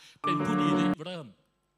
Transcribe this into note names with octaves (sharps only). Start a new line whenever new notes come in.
D3 D6
F#3 A#3
D3
F#3 A#3